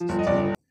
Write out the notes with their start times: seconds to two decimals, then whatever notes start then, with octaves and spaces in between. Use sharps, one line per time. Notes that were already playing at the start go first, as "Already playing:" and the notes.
Already playing: F3
0.09 G1
0.19 D#5
0.27 G1 D5